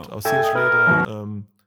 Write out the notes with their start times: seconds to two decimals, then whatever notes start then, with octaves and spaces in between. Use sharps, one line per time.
0.25 A4 E5 G5 G#5
0.44 D#5
0.55 A#4 B4
0.87 G#1 D#2 F#4